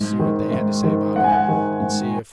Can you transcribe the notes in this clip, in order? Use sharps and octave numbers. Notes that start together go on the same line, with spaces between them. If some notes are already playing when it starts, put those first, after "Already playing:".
Already playing: G#2
D#3
G#2
D#3
G#2 F#5
G#5
F#5
D#3
G#2